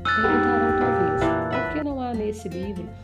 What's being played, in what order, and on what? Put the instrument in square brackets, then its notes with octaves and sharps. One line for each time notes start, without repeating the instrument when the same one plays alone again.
[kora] C#4 [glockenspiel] E6 F#6 A6
[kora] G#2 B3 [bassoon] G4
[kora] A#2 F3
A#2 E3 D4
B4 E5 F#5